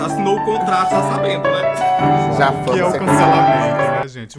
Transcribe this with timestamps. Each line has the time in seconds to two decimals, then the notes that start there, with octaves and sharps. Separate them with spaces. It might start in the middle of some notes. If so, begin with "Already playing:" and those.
Already playing: D3 A3 C#4 E4
0.10 G5
0.37 A5
0.55 F#5
0.73 F#5
0.91 C#3 G3 D4 E5
1.18 D5
1.45 C#5
1.63 E5
1.81 F#5
1.99 E2 D3 G3 D4 F#5
3.07 G2 D3 G3 C#4 E4 A5
3.21 G5
3.35 G5
3.47 E5
3.61 D5
3.79 C#5